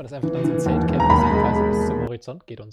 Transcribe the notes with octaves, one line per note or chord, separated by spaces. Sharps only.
E3
E3
D#2
E1
A#5
D#2 B5
G#3